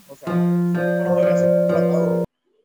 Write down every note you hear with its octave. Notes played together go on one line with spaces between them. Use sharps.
F3
F3 C5 D5
C5 D5
F3
C5 D5
F3 B4 C#5
G#4 A#4